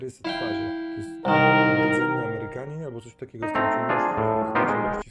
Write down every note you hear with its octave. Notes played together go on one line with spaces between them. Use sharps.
E4 F5 G5
C2 D#3 A#4
D#4
A3 C4 A#5
D4 F4 G#4
A2
B3 D#4 F4 G4 A#4 C5
G#3